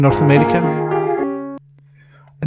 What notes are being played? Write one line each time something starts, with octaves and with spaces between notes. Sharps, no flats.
G#2 F4 G#4
A#3
D#3
G4
C#4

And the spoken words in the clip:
North America. A